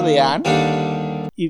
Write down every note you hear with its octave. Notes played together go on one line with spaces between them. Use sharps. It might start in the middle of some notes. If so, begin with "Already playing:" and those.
Already playing: D#2 D#3 A#3
D#2 D3 G3 D4